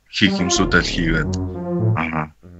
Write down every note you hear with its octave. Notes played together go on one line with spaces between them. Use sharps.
G3
F4
F1
B1
D1
G1
F#2
F3
A2